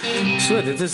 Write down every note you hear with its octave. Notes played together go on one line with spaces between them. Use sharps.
A#3
G3
C3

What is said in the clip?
So, dit is